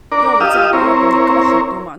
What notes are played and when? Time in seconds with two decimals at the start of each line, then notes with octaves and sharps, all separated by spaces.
0.12 D4 A#4 D5
0.40 F4 G4 D#5 F5 D#6 E6
0.73 C4 E4 A#4 C#5